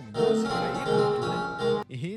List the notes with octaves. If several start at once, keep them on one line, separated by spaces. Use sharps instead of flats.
D#3 F#3 A3
C#4
A#1 C4 D4
C#4
G#2 D#3 G#3
C4
A#1 C#4
D#3 G#3